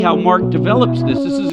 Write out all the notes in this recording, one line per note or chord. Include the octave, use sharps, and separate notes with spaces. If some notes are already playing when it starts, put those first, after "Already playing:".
Already playing: A3
F#3
B2
E4
C#4